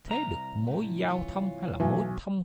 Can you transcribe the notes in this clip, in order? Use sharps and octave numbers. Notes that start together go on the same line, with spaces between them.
C2 A#5
A2 D3
E3 F4 C#5
B1 E3 A3 G#5